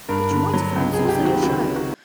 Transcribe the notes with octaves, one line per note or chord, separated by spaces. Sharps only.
G2 A#4
D3
F#3
C#2
G#4
C3
G4
D#3
F#4
C#2 F#4
C#3
F#4